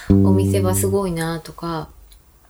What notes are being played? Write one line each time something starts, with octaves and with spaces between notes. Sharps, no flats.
G2